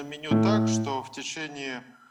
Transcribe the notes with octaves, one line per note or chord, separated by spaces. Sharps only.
A2